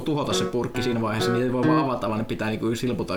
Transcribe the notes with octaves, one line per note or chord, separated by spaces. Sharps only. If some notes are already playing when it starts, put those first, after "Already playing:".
F#3 A#3
B2
F#3 A#3
D#3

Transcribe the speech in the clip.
tuhota se purkki siinä vaiheessa, niin ei voi vaan avata, vaan ne pitää niinku silputa